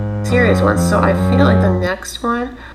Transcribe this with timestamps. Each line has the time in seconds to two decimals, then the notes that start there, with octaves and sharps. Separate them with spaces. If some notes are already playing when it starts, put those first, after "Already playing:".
Already playing: G#2
0.30 F#2
0.74 F2
1.17 F#2